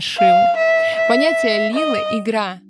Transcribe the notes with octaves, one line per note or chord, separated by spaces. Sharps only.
F5
E5
E5
D#5